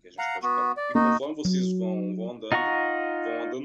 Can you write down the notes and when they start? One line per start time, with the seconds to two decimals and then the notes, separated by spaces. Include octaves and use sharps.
0.19 F5 F#5 A#5
0.43 B3 F#4
0.77 D5
0.95 A#3 D#4 F#4 D#5
1.45 F#3
2.52 D#4 F4 F#5 A#5 C#6